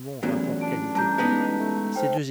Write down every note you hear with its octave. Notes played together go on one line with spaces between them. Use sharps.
A1 E2 A#2 F#3
D4 D7
G2 A5 A#5 G6
G#3 B3 D#4
A3
C5 G5